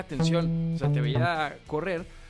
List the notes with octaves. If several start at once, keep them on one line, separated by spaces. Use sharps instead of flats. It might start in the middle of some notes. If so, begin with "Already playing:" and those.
E3
D3
B2